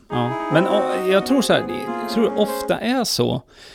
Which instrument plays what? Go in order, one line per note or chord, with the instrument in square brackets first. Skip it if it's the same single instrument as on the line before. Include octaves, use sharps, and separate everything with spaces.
[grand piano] D#4 [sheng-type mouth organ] G#4
[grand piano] D#4 [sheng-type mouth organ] E4
[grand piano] D#4
[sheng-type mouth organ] C4 [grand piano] D#4
[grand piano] D#4 [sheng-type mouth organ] F#4
[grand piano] D#4 [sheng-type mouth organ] D#5
[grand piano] C#4 [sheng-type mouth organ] F#4
[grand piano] B3
[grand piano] C4 [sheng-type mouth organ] G#4
[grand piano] B3 [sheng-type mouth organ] G#4
[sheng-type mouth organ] G#4
[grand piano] A#3 [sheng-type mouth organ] F4
[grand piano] A3
[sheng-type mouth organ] C#4
[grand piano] G#3
[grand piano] G#3 [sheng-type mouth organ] C#4
[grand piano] G#3 [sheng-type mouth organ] C5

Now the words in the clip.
Ja. Men å, jag tror så här, jag tror ofta är så